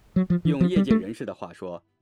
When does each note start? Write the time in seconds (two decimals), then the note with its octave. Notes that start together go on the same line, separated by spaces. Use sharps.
0.16 F#3
0.30 F3
0.45 E3
0.60 F3
0.76 G3
0.90 A3